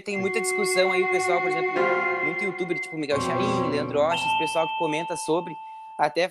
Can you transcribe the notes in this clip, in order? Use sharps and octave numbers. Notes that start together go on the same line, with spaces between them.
F#4 C7
G3 F4 C5
F2 B2 G3 G4 C5 C#5
A5 E7 F7 G7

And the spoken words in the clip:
tem muita discussão aí, o pessoal, por exemplo, muito youtuber, tipo Miguel Chain, Leandro Osh, esse pessoal que comenta sobre, até